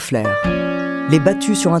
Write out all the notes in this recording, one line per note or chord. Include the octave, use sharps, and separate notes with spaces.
D5
F3 A#3 C#4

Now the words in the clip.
flair. Les battus sur un